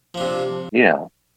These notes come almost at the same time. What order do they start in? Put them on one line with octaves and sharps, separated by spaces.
F3 D4 C3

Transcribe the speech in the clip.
Yeah,